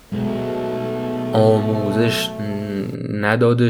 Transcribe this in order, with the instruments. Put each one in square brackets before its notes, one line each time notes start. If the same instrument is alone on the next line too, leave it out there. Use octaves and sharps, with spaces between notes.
[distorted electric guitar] B1 [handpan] B2 G#3 [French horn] A3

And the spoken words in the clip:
آموزش نداده